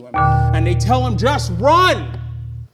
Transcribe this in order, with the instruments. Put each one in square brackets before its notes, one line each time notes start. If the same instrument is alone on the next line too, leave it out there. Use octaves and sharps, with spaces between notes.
[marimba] D#2 A#2 D3